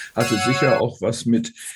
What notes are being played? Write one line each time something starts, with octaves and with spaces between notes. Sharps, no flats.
C#5 F#5 E6 C7 D#7